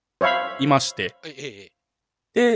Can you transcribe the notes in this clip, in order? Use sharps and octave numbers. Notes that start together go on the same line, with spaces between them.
C5 C#5 E5 F5 B5